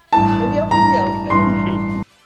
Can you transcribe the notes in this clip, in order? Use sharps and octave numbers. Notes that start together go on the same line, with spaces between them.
A1 G2 E3 A5
A1 G2 E3 A#5
A1 G2 E3 C6